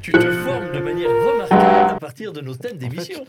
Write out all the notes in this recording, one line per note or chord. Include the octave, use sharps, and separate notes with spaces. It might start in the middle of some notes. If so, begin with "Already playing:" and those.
F3 F#6 C#7
A#4
G2 F#3 G#3